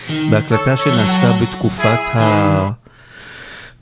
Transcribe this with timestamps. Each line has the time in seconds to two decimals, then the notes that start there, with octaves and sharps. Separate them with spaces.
0.09 D#3
0.51 A4 C#5
0.79 A4 C#5
0.88 E3
0.93 F#3
1.07 F#4 A4
1.78 E4 G#4
2.20 D#3 G#4 B4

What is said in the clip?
בהקלטה שנעשתה בתקופת ה...